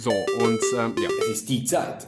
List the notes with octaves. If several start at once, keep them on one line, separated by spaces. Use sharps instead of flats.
D5
G4
G4
A4
G4
F4
G4
A4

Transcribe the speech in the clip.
So, und ähm, ja. Es ist die Zeit.